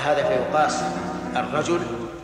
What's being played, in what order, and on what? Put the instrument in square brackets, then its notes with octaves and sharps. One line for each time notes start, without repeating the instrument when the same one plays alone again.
[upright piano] F3 [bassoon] G#3
[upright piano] F#2
D#4
B3
F3
F#2
D#4
B3
F#3
A#2
F4
A#3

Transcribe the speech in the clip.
هذا فيقاس الرجل